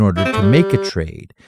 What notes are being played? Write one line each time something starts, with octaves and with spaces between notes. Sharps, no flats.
E4
C4
A3
G3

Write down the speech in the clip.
order to make a trade?